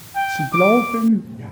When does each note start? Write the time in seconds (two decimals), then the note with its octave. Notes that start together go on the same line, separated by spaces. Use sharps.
0.15 G5
0.53 D6